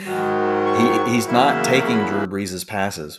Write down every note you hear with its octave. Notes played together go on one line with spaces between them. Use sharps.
G#2 D#3 F#3
C#6
E2 C#3 F#3 A#3 E4
B5